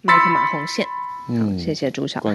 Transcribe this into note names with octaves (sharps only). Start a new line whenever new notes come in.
B5 C6 E6 A6 B6 C#7